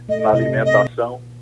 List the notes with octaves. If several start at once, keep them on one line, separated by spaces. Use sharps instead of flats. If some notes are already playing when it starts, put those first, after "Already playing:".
A3 D#5
C3 D#5
C3
D#5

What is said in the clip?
na alimentação.